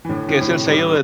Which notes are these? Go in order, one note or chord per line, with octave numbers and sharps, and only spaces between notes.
E3
A2 D3
A2 D3
A2
C3
D3 G3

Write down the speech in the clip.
que es el sello de